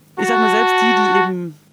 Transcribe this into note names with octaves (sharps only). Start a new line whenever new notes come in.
F#4 A5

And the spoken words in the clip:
Ich sag nur selbst die, die eben